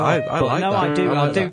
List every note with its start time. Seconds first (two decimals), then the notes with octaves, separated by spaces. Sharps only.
0.10 D#5
0.82 D3